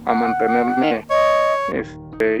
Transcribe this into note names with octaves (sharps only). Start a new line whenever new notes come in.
F#5
C#5 D#5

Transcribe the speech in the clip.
a mantenerme este,